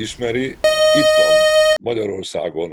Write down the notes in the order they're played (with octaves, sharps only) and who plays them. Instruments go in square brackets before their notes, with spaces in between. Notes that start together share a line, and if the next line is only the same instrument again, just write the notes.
[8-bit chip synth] D#5